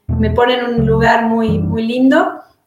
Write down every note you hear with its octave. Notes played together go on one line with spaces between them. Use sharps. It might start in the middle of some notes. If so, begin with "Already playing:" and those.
E2 B2 A3
C#2 C#3 F#3
F#2 E3 G3